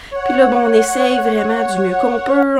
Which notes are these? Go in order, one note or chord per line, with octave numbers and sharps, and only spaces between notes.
C#5 F#5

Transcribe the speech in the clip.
Puis là, bon, on essaye vraiment du mieux qu'on peut.